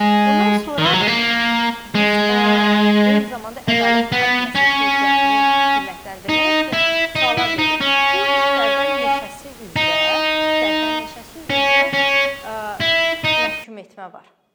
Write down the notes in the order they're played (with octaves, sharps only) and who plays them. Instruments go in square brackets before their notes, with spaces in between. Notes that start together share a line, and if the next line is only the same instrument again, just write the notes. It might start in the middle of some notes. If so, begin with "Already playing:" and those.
Already playing: [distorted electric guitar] G#3
D#3
E3
F#3
G#3
A#3
G#3
A#3
B3
C#4
D#4
E4
D#4
E4
D#4
C#4
D#4
C#4
C#4
E4
D#4